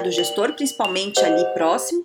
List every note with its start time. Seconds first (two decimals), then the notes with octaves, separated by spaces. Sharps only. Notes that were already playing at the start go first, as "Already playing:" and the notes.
Already playing: A#4 D5 G5
0.18 F#7
0.85 F7
1.16 G4 C5 D#5 F#5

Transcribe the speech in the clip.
Do gestor, principalmente ali próximo.